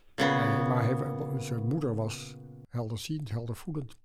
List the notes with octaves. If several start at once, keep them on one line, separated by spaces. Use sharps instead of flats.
A#2 C#3 B3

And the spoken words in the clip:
Hij- maar hij, zijn moeder was helderziend, heldervoelend.